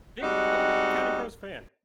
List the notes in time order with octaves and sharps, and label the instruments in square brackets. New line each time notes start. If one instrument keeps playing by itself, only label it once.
[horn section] G3 G#3 C4 D#4 F#4 F#5